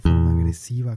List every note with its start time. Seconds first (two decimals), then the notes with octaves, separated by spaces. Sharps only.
0.05 E2